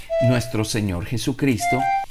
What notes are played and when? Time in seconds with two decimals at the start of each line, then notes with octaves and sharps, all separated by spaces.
0.10 E5
1.60 F5
1.79 G5